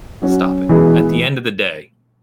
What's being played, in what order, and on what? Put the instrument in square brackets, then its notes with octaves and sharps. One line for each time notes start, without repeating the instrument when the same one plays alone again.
[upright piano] F#3 C#4 F#4
[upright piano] B2 G#3 B3 E4 G#4 [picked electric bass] E3